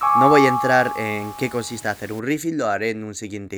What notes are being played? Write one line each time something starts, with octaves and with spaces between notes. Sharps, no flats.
G#5 C#6 D6 E6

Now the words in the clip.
No voy a entrar en qué consiste hacer un refill, lo haré en un siguiente